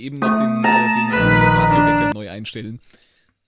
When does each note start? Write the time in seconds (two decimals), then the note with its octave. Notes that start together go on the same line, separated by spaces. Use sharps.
0.22 A3 D#6
0.64 A5 A#5
1.10 A#1 D#3 B4
1.69 D4